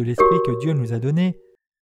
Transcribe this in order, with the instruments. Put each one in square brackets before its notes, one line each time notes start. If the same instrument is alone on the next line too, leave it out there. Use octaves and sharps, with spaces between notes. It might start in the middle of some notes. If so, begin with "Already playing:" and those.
[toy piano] F#4 G4 A#4 C#5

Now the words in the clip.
l'esprit que Dieu nous a donné.